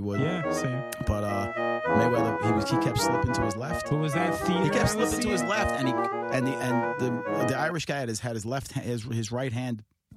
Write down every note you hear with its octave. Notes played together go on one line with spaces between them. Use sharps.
E2 D#3 E5
E2 D#3 C#5
D#5
A#2
A#2
A#2 E5
A#2 D#5
E2 C#3 E3 B4
E2 C#3 E3 C#5
B4
G#2 E3 G#4
C#4
G#2 E3 E4
G#4
G2 E3 A#4
B4
G2 E3 B4
C#5
A#2
D#5
A#2 C#5
G2 E3 E5
D#5
G2 E3 G4
A#4
G#2 D#3 C#5
D#5
G#2 D#3 D#5
D#5
A#2 D#5
E5
A#2 D#5
A#2 E4
G4
A#2 G#4
B4
C#5
A#2 B4
A#2 A#4
B4
G#2 E3
G#2 E3 C#5
D#5
A#2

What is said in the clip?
would. yeah, same. But uh Mayweather, he was he kept slipping to his left. But was that theater? He kept I was slipping to his left, and he and the and the the Irish guy had his had his left hand, his his right hand